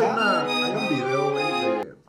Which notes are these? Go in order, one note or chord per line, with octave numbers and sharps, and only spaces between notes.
B3 D#4 G#4 F6
D#6
C4 G4 D#6
D6
C4 F4 G#4 D#6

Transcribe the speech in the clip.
hay, una, hay un video, güey, de